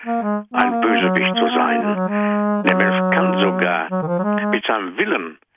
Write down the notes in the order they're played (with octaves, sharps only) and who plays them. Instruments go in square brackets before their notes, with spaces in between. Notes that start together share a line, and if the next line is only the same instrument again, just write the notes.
[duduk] A#3
G#3
B3
A#3
A#3
F#3
F#3
A#3
B3
A#3
G#3
F#3
G#3
F#3
F#3
D#3
F3
F#3
G#3
G#3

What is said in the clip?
ein Bösewicht zu sein. Der Mensch kann sogar mit seinem Willen